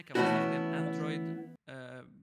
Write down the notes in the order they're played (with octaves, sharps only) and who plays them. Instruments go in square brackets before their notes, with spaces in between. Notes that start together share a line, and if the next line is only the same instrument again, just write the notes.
[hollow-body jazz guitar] E3 A3 B3 C#4 E4 F#4